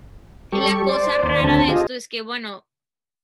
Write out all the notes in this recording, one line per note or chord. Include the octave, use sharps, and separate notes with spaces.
G3 G4 A4 C#6
C5 D5
D#2 C5 D5
D2 D3 C4 A5
F4 G4 G#4 D#5